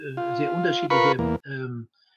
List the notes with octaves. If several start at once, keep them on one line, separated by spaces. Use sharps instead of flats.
F4
F4 A#4 B4 B5 C#6
E2 A#3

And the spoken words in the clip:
sehr unterschiedliche ähm,